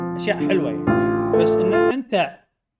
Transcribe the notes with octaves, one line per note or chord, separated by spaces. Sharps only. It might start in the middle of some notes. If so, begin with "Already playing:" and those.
Already playing: F3 C4
D3
A1 F4
A3
F4